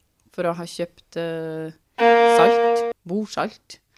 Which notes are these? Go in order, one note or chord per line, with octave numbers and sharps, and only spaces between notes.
A#3